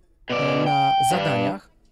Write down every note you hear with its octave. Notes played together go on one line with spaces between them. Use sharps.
B2 D5
G5
G2 D4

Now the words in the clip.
e, na zadaniach,